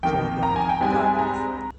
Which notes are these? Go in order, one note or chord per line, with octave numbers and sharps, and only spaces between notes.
F2 D#3 A#3 G5
A#5
G#5
G5
G#2 G3 C4 D#4 G#5
A#5